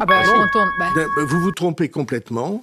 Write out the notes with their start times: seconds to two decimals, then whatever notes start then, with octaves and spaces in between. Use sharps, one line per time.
0.08 C#6 G#6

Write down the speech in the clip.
Ah bah, bah. Vous vous trompez complètement.